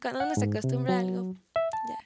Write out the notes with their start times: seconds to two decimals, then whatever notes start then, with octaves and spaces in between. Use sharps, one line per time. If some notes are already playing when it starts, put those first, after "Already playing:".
0.20 F#5
0.37 G#2
0.64 C3
0.89 F#3
1.56 E5
1.73 A5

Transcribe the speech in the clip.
Cuando uno se acostumbra a algo, ya.